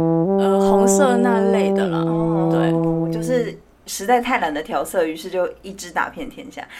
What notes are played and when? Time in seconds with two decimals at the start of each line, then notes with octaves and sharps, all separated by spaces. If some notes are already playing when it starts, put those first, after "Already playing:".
Already playing: E3
0.26 G3
1.07 G3
1.89 E3